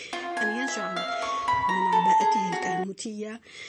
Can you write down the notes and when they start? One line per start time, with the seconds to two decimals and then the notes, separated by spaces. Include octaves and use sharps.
0.13 F4
0.37 G#5
0.68 E5
0.96 F5
1.22 C#6
1.48 B5
1.69 A#5
1.92 A4
2.21 G#4
2.52 F#4